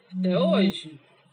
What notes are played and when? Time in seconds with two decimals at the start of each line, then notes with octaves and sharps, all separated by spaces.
0.12 F#3
0.35 E3
0.40 F#3
0.54 G3